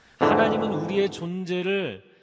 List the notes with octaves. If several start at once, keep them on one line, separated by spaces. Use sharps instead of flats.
F2 G#2 D3 E3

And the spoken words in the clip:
하나님은 우리의 존재를